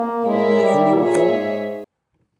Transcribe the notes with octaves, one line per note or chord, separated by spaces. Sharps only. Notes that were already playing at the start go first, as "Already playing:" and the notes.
Already playing: A#3
G#3 E4 A#4 C#5 E5
G3
A#2 G#4 C#5 E5
G#2